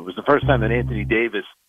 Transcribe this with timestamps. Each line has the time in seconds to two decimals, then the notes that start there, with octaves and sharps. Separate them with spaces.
0.42 C2 C3